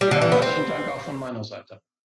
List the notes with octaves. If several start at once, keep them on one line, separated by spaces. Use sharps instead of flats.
G3
D3
E3
B3
C4